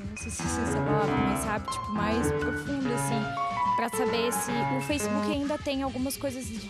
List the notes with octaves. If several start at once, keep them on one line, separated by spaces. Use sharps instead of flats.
D#7
E2
C#3
D3
C2
E6
C6
E2
D3
F#6
C#3
F5
C#6
B5
A4
F#2
G#5
C#3
E7
G#3